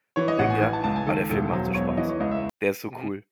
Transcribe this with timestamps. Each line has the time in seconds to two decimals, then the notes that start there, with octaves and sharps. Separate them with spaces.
0.16 E3 C#5
0.28 D#5
0.39 A1 F#5
0.50 G#5
0.61 E3 G#5
0.73 A5
0.84 C#2 A5
0.96 G#5
1.07 D#3 A4
1.29 E1 A4
1.52 F#3 C5
1.74 E2 C#5
1.97 E3 D#5
2.09 C#5
2.20 C#2 D#5
2.31 E5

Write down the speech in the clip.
vom Ding her, aber der Film macht so Spaß. Der ist so Mhm, cool.